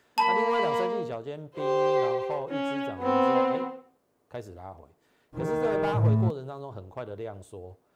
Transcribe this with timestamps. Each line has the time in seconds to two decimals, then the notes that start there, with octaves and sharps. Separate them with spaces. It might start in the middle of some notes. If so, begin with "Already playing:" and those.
0.18 A#3 A5 B5
1.56 G4 C5
2.49 C#4
2.98 B3 C4
5.36 D#3
5.97 A2